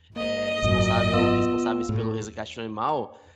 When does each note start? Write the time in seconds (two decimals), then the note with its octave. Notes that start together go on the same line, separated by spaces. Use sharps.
0.16 A#3 D#5
0.62 G#1 F#2 A#2
1.13 B3 F4 E6
1.89 A2